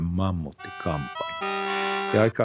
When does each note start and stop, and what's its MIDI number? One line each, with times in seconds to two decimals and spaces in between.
0.60 1.13 67
0.60 1.13 78
1.15 1.39 76
1.15 1.39 83
1.42 2.21 55
1.42 1.60 75
1.67 2.00 65
1.67 2.00 66
1.67 2.00 74
2.08 2.28 57
2.08 2.28 62
2.08 2.28 65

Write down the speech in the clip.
mammuttikampanja. Ja aika,